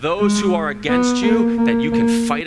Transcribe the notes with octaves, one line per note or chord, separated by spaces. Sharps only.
G#3
B3
A#3
A#3
A#3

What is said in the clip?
those who are against you that you can fight